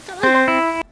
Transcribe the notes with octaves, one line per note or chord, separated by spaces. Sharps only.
C4 C5
E4